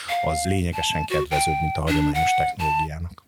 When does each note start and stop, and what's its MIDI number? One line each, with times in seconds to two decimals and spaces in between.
0.09 0.56 77
0.73 1.05 81
1.10 1.23 66
1.31 1.76 79
1.88 2.11 62
2.15 2.49 78
2.60 2.82 81